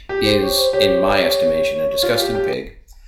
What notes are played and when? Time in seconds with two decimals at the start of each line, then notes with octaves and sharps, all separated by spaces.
0.09 G4
0.25 C5
0.42 C#5
0.58 C5
0.73 G4 C#5
2.03 F4
2.20 G4
2.35 G4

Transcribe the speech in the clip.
is, in my estimation, a disgusting pig.